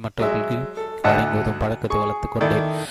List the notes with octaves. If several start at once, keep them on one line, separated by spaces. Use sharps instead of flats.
F#3 G#3 E5
A4
D2 D3 D#5 E5 F#5 A5
G#4 C#6
D#3 E4 A4 D5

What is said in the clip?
மற்றவர்களுக்கு வழங்குவதும் பழக்கத்தை வளர்த்து கொண்டேன்.